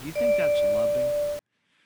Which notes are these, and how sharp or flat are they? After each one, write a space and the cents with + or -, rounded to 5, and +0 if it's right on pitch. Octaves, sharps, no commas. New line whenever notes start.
D5 +0